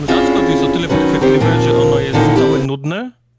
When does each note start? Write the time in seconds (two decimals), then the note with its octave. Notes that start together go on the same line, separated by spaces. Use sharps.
0.08 C4 C#4 E4 F4 G#4 E5
0.89 D#3 F#3 C#4 B4
1.21 D#3 C4 G4 C5
1.40 D#2 A#2 F3 A#3 C4
2.13 A#2 D3 D#3 C#4 D#4 E4
2.36 C4 E4 G4